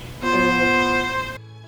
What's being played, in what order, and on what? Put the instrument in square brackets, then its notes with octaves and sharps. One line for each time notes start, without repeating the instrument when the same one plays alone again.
[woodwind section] B3 F4 [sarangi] C5